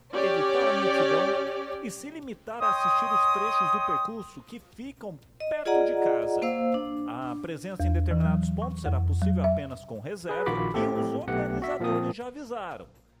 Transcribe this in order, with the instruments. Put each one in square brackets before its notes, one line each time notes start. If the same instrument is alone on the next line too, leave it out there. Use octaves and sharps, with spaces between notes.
[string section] C#4 G4 C#5 D5
[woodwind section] C#5 D#5 G5 C6 D#6
[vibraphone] D#5
F4 G#4 D5 D#5 F#5 A#5
A#3 C5 F5 E6
D4
[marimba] E2
E3
F#3
C#6
F2
F#3
E5
[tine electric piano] G#4 B4
A#1 D#3 F4 F#4 B5 D6
A2 A3 C4 G4 A4
B1 A3 B3 G4 F#5
F#4 E5
A#2 F3 A#3 C4 D#6